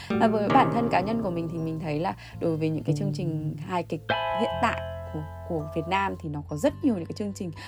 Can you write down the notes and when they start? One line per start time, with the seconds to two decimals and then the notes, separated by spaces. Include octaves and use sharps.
0.10 G3 A3 F#4
0.50 C3 D#3 C#4 D6
2.88 D3
4.10 C5 E5 G#5 A5 B5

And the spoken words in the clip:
Và với bản thân cá nhân của mình thì mình thấy là đối với những cái chương trình hài kịch hiện tại của của Việt Nam thì nó có rất nhiều những cái chương trình